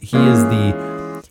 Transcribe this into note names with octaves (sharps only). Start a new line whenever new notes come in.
E3 G#3 A#3 C#4 F4 G#4